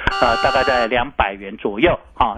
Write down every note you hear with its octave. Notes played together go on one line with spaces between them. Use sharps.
G4 F6 F#6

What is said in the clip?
呃大概在两百元左右啊。